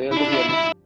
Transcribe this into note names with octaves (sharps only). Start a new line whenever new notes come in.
E4
D4
E4
E4